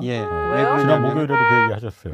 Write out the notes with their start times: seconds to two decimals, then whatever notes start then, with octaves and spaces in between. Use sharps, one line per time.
0.17 G#4
1.31 A#4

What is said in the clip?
예. 어. 왜요? 지난 목요일에도 그 얘기 하셨어요.